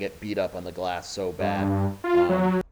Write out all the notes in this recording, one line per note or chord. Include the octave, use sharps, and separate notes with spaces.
G2
F4
F#3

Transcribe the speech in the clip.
get beat up on the glass so bad um,